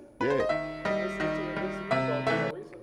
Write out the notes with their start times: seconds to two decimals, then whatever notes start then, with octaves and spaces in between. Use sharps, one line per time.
0.21 B4
0.30 C5
0.40 D#5
0.49 D#3 E5
0.85 G3 D#5
1.20 D#3 D#5
1.57 G3
1.91 C3 E5
2.27 E3 A3 E5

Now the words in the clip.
yeah. Listening to it this week while doing my research.